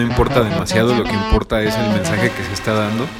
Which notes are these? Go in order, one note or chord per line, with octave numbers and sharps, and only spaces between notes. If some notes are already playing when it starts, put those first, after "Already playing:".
B2
C#3
E3
F#3
G#3
B3
A3
A3
G#3
F#3
E3
F#3